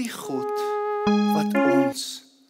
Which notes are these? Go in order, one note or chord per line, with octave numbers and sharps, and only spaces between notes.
G#4
G#3 G#5
C#4 F4